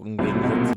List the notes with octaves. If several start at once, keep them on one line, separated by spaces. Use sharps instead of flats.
C2 C3 F#3
F#3
B2
A#2 A#3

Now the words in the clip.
im Gegensatz zu